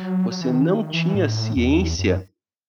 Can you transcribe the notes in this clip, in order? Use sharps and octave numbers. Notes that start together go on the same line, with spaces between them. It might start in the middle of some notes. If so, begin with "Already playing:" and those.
Already playing: F#3
F#3
E3
D#3
E3
D#3
E3
A2
E2
F#2